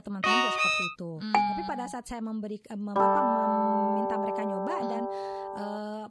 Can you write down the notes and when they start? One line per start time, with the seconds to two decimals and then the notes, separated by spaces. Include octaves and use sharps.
0.24 F#4 D#5 A#5
0.56 D#6 E6
1.35 G#5
2.96 G3 A4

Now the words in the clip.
teman-teman juga seperti itu. Mm -hmm. Tapi pada saat saya memberi mem, apa meminta mereka nyoba mm -hmm. dan uh,